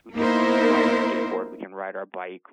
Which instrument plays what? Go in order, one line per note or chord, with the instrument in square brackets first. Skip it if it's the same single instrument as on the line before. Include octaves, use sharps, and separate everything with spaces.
[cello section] A#3 B3 D#4 E4 A#4 C5